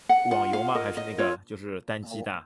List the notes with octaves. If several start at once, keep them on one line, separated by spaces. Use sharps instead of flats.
F#5
F4 F#5
F5
A#4 D#5
D#5
F4 C#5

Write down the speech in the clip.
网游吗？还是那个就是单机的？